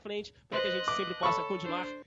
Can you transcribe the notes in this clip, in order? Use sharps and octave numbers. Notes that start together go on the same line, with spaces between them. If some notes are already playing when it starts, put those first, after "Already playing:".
B4 C5 D#5 F#6
F3 B4 D6
A4 C#5 B5 C#6
D4 C5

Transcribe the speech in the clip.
frente para que a gente sempre possa continuar